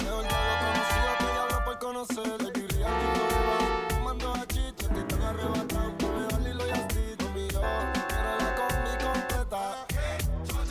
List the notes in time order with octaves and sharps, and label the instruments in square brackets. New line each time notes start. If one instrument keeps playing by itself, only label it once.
[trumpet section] D5 F5 [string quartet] G#5 A5 B5
[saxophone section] F3 A#3 [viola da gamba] F#4 [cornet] A4
[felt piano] A1 G#2
C3 D#3 G#3 B3 C4
G2 E3
D4 E4 F#4 G#4
C3 G#3 B3 C4
F#1 G2 E5 A5 A6 E7
[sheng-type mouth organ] C4 F#4 C5 C#5 A5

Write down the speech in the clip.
Mejor diablo conocido que diablo por conocer. El Real G Forever. Fumando a chicho, estoy tan arrebatado que me da Lilo y así. Conmigo, quiero la combi completa.